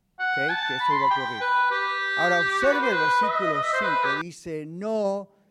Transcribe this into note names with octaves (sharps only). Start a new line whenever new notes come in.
F#5
A5
B5
C6
B5
G5
B4
G4
F#4
B4
C5
B4
D#5
E5
D#5
D#5
E5
C5
B4
G4